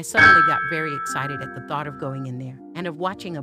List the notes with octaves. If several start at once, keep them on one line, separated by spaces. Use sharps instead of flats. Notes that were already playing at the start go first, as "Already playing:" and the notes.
E6 G6 G#6 C#7